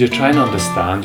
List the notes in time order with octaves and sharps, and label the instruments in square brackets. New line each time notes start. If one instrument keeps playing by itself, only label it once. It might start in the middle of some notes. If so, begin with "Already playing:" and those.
Already playing: [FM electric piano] C3
[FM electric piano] A#3 [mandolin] E4
[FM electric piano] C3 [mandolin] D4
[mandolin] C4
[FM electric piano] F3 [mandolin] D4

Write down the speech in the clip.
you're trying to understand